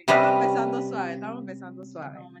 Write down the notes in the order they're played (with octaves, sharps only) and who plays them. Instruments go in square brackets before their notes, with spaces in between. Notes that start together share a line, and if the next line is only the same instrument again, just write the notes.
[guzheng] C3 G3 C#4 B4 D#5